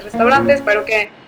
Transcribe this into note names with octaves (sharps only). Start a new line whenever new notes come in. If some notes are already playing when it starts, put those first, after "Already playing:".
A#3
C#4
A#2
C#4